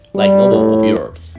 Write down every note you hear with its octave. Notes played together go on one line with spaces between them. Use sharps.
G3
A2